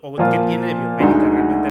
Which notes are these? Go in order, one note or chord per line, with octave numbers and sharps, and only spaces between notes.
A#2 F3 A#3 F4
D2 D3 G#3 D#4 F#4